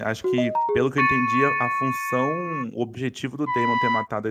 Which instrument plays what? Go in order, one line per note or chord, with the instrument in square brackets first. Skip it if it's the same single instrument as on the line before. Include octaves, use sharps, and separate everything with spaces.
[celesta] F#4
D#5
A#5
G#4
[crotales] C#6 A6 C#7 D#7
[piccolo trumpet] B5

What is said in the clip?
Acho que, pelo que eu entendi, a função, o objetivo do Damon ter matado a